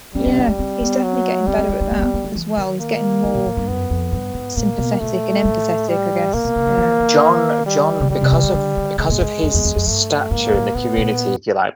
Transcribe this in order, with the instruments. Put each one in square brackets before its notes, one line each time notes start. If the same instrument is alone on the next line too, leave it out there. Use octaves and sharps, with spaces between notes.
[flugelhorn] G3 [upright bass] C#4
[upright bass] D#4
D4
C#4
C4
B3
[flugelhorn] F#3
[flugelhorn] G3 [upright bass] C4
[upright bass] C4
D#4
D4
A#3
C4
B3
A#3
A3
E3
D#3
[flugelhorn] A#3
[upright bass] D#3
A#2
A2
G2
[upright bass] F#2 [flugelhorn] B3
[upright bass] F2
G2
G#2
[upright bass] A#2 [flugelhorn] A#3
[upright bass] B2
[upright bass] A#2 [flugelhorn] A3
[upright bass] A2
[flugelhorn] G3
[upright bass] A#2 [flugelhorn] A#3
[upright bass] B2
C#3
D3
E3
D#3
[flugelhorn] G3
[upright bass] C#3
[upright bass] D3 [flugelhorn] G3
[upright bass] C3
C#3
D3
D3
D3
[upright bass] C#3 [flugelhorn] G#3
[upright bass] A#2
G#2
F2
E2
E2
F2
[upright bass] G2 [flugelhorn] A3
[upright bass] G#2 [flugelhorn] A#3
[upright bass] A2
[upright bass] A2 [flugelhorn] B3
[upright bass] A#2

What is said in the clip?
Yeah, Yeah. He's definitely getting better at that as well. He's getting more sympathetic and empathetic, I guess. Um, John, John, because of because of his stature in the community, if you like,